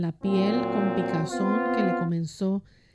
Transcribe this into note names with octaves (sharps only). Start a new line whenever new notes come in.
A#2 F#3 C4
B3 C4 F4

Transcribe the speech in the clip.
la piel con picazón que le comenzó